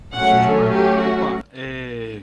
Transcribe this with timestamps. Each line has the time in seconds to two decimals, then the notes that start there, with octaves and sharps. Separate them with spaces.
0.14 F#3 A3 C#4 F#5
0.41 A4
0.71 G4
0.98 F#4